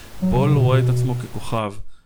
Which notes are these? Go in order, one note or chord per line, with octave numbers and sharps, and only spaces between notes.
F#3
C3
C#3
B2
B2